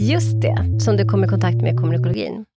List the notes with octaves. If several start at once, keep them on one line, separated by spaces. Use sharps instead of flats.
A2
F2
A2
G#2
A2
A#2
B2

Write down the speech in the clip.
Just det, som du kom i kontakt med kommunikologin.